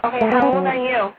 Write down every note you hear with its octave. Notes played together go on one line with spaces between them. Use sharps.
A3
B3
C#4
F#3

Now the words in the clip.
Okay, how old are you?